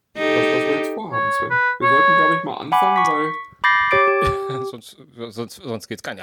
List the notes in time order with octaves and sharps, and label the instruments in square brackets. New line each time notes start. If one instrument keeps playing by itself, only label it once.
[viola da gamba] D#4 G4 A4
[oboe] C#5
B4
C#5
[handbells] F#5 G#5 B5 D6
C#6 B6
B5 D6 G6 A6 A#6 C7
G4 C#5 D6 A6 D7
G4